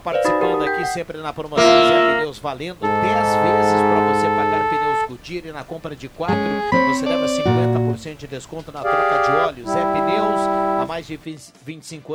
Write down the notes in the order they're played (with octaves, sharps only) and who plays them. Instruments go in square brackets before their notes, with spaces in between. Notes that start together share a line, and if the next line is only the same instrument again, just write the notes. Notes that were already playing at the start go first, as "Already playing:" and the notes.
[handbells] B4 C5 D5 F5
D#4 F#4 G#5 B5 D#6 A6
G4 A#4 F#5 A5
D#6
G5 G6 B6
F#5 C7
[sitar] A#3 [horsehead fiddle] F4 E5
[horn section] G#2 [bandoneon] A4
[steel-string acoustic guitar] G#3 C#4 [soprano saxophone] G#4
[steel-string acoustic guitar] C4 C5 C#5 [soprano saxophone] B5
[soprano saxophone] D5
[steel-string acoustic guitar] A#2 F#4
[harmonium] G4 G#4 D5 F5
G3 E4